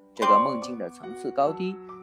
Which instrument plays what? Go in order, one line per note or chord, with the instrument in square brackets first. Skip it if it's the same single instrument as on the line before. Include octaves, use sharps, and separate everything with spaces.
[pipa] F3 C4 D5 C6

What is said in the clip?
这个梦境的层次高低，